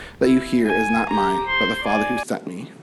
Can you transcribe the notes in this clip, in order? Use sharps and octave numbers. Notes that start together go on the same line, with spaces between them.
E4
G#5
G4 A#5
C5 C6
D5 G#5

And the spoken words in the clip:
that you hear is not mine, but the Father who sent me.